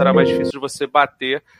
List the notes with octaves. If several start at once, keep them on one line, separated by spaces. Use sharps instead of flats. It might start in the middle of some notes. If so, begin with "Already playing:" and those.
Already playing: C5
F2 A#4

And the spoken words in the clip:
era mais difícil de você bater